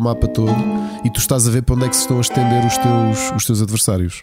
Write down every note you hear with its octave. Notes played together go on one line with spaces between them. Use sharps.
B1 D#5
D3 G#3 A3 F4 A4 E5 G#5
C4 E4 B4
G3 A3 G5
C4